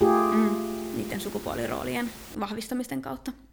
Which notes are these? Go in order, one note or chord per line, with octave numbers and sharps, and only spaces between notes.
A3 F4 G4 G#4